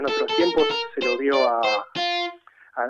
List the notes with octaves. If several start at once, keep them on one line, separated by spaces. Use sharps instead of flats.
A4
A4
A#4
A4
A#4
C5
D5
C5
F4